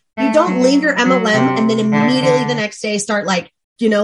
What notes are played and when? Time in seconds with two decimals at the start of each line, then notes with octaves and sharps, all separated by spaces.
0.18 A3
0.46 F#3
1.05 F#3
1.33 C3
1.92 D3
2.22 D3